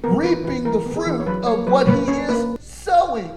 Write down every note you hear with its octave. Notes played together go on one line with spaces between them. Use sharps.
B3 A#4
E3 B4
E3 B4
E3 A#4
B3
G#4
E3
C#5
F#3 B4
A#3 C#5
F#3 B4
A#3 B4
C#4 C#5
A#3 B4